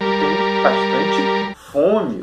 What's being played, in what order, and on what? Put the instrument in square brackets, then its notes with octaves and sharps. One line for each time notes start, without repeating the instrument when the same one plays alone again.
[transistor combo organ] G3 A#4